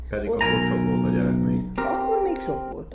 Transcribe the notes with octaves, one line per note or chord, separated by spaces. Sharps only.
B1 B2 A#4 G#5 A#5
C4 G4 A#4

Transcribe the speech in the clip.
Pedig Ott... akkor sok volt a gyerek még. Akkor még sok volt